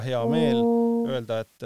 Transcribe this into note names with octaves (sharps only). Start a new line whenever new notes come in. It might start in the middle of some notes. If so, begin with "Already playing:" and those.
A#3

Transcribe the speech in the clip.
hea meel öelda, et